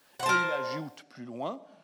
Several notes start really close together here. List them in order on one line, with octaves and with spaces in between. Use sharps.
F#5 C5 A5 A#4